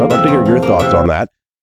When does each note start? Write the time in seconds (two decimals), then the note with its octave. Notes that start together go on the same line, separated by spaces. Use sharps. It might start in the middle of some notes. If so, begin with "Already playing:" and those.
Already playing: E2 A#3
0.10 C3 E5
0.28 E2
0.45 F3
0.62 A#3
0.79 C3 E5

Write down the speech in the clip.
I'd love to hear your thoughts on that.